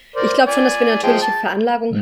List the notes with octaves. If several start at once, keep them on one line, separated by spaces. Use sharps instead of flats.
A#4 C5 D5
D5 G#5
F3 G#3 G5
A5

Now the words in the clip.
ich glaube schon, dass wir natürliche Veranlagung mhm.